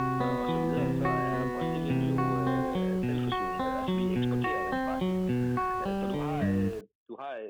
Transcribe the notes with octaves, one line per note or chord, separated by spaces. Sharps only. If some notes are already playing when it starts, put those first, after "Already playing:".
Already playing: C3 F#4
B3
E3
C3
F#4
B3
E3
C3
F#4
C4
F#3
B2
F#4
C4
F#3
B2
F#4
C4
F#3
B2
F#4
G3
D3
G2